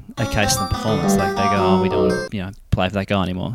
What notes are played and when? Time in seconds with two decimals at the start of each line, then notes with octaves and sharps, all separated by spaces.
0.18 C#4
0.43 C4
0.57 D6
0.74 B3
0.88 D3
1.03 G2
1.19 G4
1.37 A#3
1.57 F#3
1.91 B1
2.10 C5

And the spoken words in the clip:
a case than performance. Like they go, oh, we don't want to, you know, play for that guy anymore.